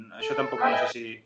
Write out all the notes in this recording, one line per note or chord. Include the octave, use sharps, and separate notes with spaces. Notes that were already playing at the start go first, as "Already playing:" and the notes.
A4
B4 D#5 E5 G5 G#5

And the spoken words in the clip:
Això tampoc no sé si...